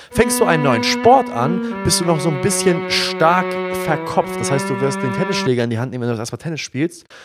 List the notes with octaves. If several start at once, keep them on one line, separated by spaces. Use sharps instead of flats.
B3
A#3
G3
F#3
F#3
E3
F#3
G3